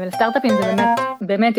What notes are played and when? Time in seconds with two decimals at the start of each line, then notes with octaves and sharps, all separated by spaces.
0.13 G5
0.49 C5
0.62 A3
0.78 A#3
0.97 C4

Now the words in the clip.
ולסטארט-אפים זה באמת, באמת